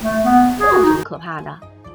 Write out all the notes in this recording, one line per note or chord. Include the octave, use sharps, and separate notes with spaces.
A3
B3
G#4
F#4
D#4